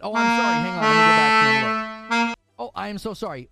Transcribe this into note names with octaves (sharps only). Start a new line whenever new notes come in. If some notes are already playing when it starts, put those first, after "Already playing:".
A#3
A3
A#3